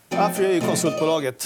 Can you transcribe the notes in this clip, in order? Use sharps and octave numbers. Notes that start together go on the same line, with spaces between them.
A2 F3 A3 C4 D5
D#5
A2 F3 A3 C4 D#5
D#5
D5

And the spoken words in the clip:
Afry är ju konsultbolaget.